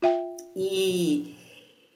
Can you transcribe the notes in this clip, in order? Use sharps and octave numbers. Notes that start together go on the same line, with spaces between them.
F4 E5 G5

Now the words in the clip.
E